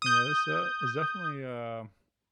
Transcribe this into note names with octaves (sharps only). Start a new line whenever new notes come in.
D#6 G6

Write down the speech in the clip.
yeah. It's uh, it's definitely. Uh,